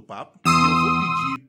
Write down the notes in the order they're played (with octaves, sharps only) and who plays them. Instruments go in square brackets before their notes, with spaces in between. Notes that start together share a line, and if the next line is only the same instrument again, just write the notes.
[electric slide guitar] E2 [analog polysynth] C6 D#6 E6